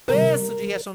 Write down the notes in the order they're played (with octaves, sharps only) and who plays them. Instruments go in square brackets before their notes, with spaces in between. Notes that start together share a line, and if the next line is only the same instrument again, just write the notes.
[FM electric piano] C3 D#3 G3 A#4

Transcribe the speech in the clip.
preço de Riachão